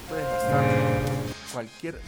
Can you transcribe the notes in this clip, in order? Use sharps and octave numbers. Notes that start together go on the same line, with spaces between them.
C5 F5
G2 A#2 C#3